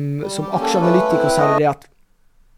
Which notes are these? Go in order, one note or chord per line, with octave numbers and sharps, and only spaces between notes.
G3
G4
A#3 C#4
A4
A3 B4
C4 E4
A3 D#5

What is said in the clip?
som aksjeanalytiker så er det det at